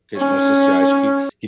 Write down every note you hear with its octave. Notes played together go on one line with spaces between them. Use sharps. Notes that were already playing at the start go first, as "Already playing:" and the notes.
C#4